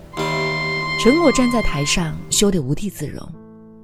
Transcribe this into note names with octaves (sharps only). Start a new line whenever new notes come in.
D#2 G3 C6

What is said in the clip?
陈果站在台上羞得无地自容。